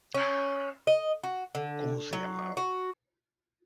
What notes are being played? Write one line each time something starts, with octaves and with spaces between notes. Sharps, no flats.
C#4
D#5
F#4
D3
F#3
F#4